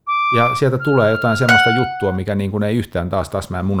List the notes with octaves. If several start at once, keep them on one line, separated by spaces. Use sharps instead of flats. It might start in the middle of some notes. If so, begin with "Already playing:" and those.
D6
F6
F#5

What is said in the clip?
Ja sieltä tulee jotain semmoista juttua, mikä niin kuin ei yhtään taas taas mä mun